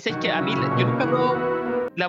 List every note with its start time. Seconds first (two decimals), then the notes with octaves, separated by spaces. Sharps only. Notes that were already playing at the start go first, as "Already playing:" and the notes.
0.09 D#3 F#3
0.26 F#3
0.40 C#3 E4
0.56 A#2 C#4
0.71 B2 A#3
0.87 C#3 A#3
1.03 E3 F#4
1.18 B3 F#4
1.35 B3 E4
1.50 E4
1.65 A#3 B3